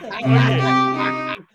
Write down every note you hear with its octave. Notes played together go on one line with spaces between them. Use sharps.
C3
G4
D#4